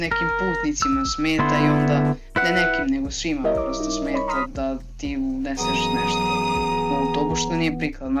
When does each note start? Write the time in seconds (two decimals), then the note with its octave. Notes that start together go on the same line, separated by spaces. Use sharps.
0.11 A#4
0.82 E6
1.39 D3 B3 E4 C6
2.36 E4 B4 F#5
3.44 G3 E4 A#4 C#5 D#5 E5
3.57 D6
3.80 D#4
4.14 C#5 B5 C#6
4.28 A#5 C6 D#6 F6 B6
5.58 F#2 E3 B3 G#4 A#5 D#6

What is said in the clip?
nekim putnicima smeta i onda ne nekim, nego svima prosto smeta da ti uneseš nešto u autobus što nije prikladno.